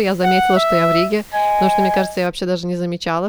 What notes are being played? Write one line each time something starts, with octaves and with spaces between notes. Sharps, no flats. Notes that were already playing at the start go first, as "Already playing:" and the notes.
F#5
E5
D#5 G#5